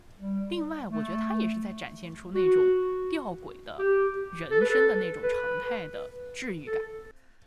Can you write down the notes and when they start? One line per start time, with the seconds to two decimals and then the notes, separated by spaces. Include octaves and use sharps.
0.19 G3
0.91 A3
2.34 F#4
3.79 G4
4.51 A4
4.61 B4
4.69 A4
5.23 B4
6.67 A4